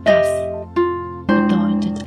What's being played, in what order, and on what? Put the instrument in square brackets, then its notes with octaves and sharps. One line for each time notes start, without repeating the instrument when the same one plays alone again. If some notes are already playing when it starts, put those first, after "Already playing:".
[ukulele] G4 D#5 E5
F4
[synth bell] G#3 D4 E4 [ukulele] C5